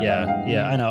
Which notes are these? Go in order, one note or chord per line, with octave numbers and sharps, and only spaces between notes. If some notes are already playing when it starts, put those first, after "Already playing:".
Already playing: E2 F3 G#3 E5 F#5
D#5 F5
G2
F5 G5
C#3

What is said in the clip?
Yeah, yeah, I know.